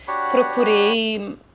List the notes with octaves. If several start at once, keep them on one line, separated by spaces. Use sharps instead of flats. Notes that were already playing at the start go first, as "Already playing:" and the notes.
D4 F#4 G4 C#5 F#5 B5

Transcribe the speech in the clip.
procurei